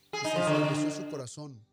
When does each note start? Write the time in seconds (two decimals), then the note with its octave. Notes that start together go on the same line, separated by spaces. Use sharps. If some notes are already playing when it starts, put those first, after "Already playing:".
0.13 G#4
0.25 D#4
0.36 F3
0.47 D3